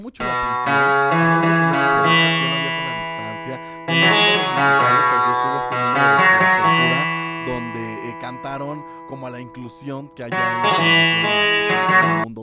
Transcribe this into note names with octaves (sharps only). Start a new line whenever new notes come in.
B2
C#3
E3
E3
C#3
E3
E3
F#3
G#3
F#3
C#3
B2
B2
C#3
F#3
F#3
E3
F#3
G#3
F#3
E3
G#3
F#3
F#3
E3